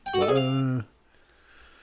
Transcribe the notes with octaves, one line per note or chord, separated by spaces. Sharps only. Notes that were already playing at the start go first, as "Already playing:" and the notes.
G5
F#4
A4
G#4
F5